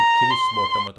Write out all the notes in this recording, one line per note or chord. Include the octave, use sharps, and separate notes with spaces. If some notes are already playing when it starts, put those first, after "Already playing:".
Already playing: A#5
C6